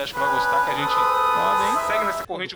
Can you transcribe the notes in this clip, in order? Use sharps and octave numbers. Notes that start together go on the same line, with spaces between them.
B3 C#4 D4 B4
G#4 A4 B4 C5 D#6
D#4 E4 E5